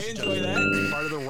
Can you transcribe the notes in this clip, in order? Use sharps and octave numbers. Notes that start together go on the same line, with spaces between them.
G#1 G2 F7
F6 E7